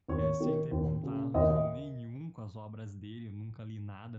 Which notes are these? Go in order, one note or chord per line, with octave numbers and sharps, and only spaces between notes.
D#2 C#5
D#3
D#2
C#3
D#2 D#5
D#5